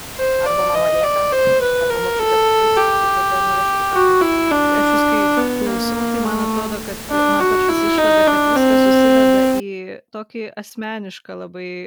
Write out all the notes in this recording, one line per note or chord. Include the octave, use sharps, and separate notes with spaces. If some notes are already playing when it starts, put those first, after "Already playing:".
C5
D5
D#5
D5
C5
B4
A#4
A4
G4
F#4
E4
D4
B3
A#3
A3
D4
F#4
E4
D#4
D4
C4